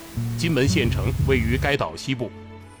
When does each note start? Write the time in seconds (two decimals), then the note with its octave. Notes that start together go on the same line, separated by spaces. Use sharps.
0.17 A#2
0.66 G2 A#2 C#3 F#3
0.85 A#1 F2 C3
1.19 C#2 F#2 C#3 E3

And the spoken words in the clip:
金门县城位于该岛西部。